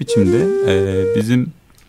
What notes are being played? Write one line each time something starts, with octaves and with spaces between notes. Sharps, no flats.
A#4
F4
G4
A#4